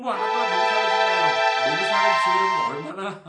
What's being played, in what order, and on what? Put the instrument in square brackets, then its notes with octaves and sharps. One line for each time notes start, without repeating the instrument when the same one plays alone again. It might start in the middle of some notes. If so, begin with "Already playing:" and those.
[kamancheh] A4 B4 [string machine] E5 G5 A5
[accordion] A#5 C6